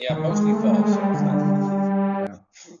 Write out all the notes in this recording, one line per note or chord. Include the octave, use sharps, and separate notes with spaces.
D#3
G#3
A3
G3
G#3
G3
D3
G3